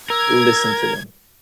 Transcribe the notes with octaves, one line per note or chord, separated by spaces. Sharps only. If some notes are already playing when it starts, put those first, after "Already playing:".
A#4 E6 G#6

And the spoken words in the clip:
Listen to them